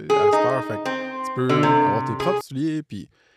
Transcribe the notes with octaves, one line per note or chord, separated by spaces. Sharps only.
G#4
D#4
C4
D3
C3
G#4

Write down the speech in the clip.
à cette heure. Fait tu peux avoir tes propres souliers, puis